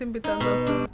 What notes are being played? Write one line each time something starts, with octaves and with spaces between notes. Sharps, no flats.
D#4
B2
D4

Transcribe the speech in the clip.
invitando a ustedes